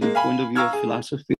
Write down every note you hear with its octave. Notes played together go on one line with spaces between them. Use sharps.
G#3 A#3
F5 G#5 B5
F5 A#5 C#6 E6 F6 G#6
G#4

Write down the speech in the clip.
the point of view of philosophy,